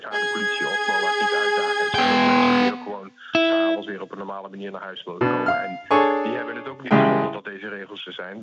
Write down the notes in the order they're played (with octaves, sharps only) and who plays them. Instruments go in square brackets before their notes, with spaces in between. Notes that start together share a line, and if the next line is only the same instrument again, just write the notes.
[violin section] G#4 G#6
[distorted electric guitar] B3 G5
[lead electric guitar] E4
[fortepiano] B2 D4
F5 F6
D4 G#4 A4 C#5 G#5 C#6
A1 C#3 G3 G#3 G#4 G5